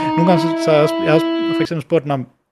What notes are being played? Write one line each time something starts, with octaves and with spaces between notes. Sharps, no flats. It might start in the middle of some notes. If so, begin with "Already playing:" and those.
Already playing: D#4
E4